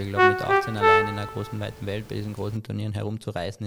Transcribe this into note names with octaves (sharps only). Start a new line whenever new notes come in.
F#4
G4
A4